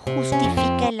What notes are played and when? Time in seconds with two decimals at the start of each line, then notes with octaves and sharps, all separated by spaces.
0.07 C3
0.32 C#4
0.44 F2
0.57 C4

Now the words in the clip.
justifica el